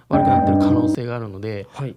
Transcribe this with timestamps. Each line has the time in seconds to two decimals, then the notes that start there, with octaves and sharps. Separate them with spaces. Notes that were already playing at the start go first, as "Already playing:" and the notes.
0.13 G2 D#5 G5
0.37 G2
0.61 D#4